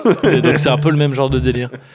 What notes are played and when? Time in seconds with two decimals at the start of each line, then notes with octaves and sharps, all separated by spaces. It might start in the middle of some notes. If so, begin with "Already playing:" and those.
0.24 D#3
0.52 D3
1.30 D2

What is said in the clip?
Et donc c'est un peu le même genre de délire.